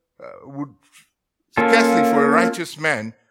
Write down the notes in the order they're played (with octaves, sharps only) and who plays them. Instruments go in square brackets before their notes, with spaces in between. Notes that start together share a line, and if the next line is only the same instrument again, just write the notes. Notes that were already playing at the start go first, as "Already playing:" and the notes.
[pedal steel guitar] A#3 C#4 F4 A4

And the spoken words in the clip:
uh, would scarcely for a righteous man